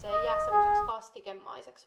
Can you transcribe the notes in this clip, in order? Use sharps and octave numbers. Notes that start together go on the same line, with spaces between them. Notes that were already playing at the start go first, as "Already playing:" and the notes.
D#5
G#4